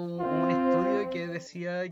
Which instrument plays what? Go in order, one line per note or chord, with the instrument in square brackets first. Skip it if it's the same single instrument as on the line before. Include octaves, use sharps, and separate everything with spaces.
[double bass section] C4 [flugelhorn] F4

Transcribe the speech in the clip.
un, un estudio que decía